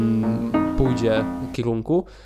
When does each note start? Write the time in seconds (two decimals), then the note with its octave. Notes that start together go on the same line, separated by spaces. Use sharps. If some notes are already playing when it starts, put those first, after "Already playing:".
Already playing: G#3
0.23 A#2
0.54 F2 D#4
0.85 F2
1.17 F2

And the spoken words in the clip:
yy, pójdzie kierunku